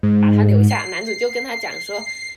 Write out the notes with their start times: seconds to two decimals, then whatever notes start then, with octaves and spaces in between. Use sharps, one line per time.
0.03 G#2
0.69 C7